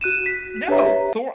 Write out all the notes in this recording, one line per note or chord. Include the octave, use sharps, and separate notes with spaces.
F#4 F#6 D#7 E7
B6
D4 G4 B4 C#5 E5 A#5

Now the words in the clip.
No, Thor.